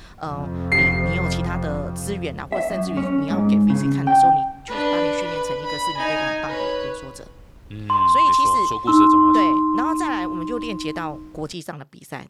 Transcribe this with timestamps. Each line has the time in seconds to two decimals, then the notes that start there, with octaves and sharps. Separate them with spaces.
0.23 F2 C3 F3
0.72 F1 C7
2.52 E5
2.70 F#2
2.97 C#4
3.30 G#2
3.70 C#3
4.07 G5
4.68 D4 B4
5.25 B4
5.66 B5
5.97 D#4 G#5
6.49 B4 C#5
7.90 C6
8.87 D#4 C6 E6